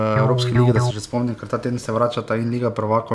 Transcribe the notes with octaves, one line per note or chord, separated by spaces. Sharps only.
C3
B2
B2
B2